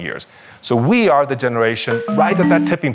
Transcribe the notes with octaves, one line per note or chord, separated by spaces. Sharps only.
A#4
G#3
F3
D4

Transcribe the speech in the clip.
years. So we are the generation right at that tipping